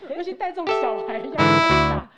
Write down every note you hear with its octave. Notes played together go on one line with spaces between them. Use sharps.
G4 A4 E5
G#2 D3 E3 E4
D2 F#4 D5